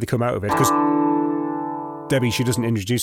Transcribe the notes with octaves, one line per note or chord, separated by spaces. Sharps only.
D3 E3 D4 A4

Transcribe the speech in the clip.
they come out of it, because Debbie, she doesn't introduce